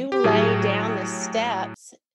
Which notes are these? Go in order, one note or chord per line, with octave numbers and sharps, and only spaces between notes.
G4
A2 F#3 G#4